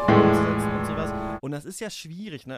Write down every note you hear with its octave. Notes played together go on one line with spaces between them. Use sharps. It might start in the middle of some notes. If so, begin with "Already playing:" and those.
Already playing: D5 G#5 C6 D6
A2 E3 G#3